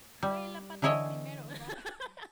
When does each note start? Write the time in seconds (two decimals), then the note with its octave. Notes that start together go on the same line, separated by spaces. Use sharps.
0.23 G3
0.82 D3 E3 E4 C#5 D#5 G#5